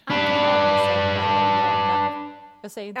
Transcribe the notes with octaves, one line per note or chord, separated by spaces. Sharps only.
D4 B4